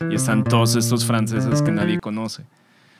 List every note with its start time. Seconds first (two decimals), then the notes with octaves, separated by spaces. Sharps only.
0.01 E3
0.16 C3
0.31 C3
0.46 A#2
1.36 C3
1.51 D3
1.66 E3
1.81 F3